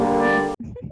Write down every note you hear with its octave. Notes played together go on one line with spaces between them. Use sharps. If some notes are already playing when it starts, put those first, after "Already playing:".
Already playing: D3 G3 A#3
D5